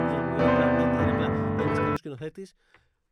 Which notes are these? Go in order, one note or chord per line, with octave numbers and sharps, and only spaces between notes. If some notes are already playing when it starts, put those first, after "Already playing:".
Already playing: E2 C3 E3 B3 D5
E2 C3 E3 B3 D5
C5
D5
A1 G2 D3 A3
A1 G2 D3 A3 B4
A4
B4